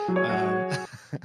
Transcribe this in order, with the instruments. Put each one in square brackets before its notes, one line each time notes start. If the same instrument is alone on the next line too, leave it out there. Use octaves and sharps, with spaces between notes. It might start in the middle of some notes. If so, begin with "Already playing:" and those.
Already playing: [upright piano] G#4
[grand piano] F#3
[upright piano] C#5
[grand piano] F#4